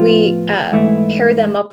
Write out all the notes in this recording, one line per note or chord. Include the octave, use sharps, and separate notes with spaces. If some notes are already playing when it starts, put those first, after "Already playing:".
Already playing: A2 F3 B3 F4
G#2 E3 A3 E4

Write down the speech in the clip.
we um, pair them up